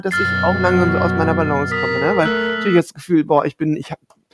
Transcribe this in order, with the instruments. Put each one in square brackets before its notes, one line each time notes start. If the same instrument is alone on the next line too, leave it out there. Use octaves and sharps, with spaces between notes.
[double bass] F#2 B2 [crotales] F6 A6 C7
[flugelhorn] F#4
[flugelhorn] A#4 [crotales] D#6 B6
[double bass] A3 [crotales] E6 F#6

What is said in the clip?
dass ich auch langsam so aus meiner Balance komme“, ne? Weil natürlich das Gefühl: „Boah, ich bin ich habe